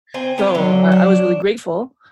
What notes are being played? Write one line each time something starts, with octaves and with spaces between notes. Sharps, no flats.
C4 C5 G#5
F#3 B3 G5
D3 F#3
D4